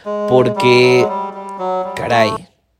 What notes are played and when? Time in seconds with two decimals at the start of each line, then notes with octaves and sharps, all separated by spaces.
0.06 G#3
0.56 G3
0.82 F#3
0.98 G#3
1.08 G3
1.34 G3
1.59 F#3
1.85 G3
2.10 A3